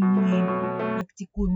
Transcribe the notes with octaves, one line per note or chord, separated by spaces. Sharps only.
B2
A3
F#3
B2
B2
A3